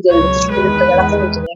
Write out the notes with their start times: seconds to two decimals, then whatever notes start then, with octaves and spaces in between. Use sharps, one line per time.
0.10 C#2 B2 F#3 C#5
0.51 E2 D#3 G#3 B4
0.92 E2 D#3 G#3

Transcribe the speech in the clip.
yo digo, es que yo estoy a la plenitud de